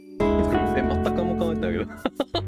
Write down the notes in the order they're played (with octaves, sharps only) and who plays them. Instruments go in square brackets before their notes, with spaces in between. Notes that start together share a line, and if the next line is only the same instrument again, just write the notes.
[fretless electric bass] F1 A2 D4 [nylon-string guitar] G#3 E4
[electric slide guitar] A3 F#4